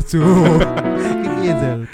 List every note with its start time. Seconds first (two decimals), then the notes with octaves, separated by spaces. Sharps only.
0.21 B2 D#4
0.42 F#3 B3 E4
0.62 B2 E4
0.84 F#3 B3 E4
0.96 F#4
1.04 A3 F4
1.26 D4 F#4
1.47 A3 E4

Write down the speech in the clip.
kerja. Ki piye Zal?